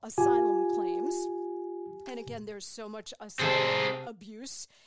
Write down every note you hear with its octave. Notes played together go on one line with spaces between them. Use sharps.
F4 G4 G#5
C3 C4 G#4 A4 C5